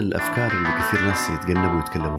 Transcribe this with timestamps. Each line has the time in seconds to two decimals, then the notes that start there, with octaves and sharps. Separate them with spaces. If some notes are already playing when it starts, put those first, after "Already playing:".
0.19 A2 E3 D4
0.35 D4
0.50 C4
0.65 A2 E3 B3
0.80 A3
0.95 D4
1.10 B2 C4
1.55 B2 C4
2.00 A2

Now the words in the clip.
الأفكار اللي كثير ناس يتجنبوا ويتكلموا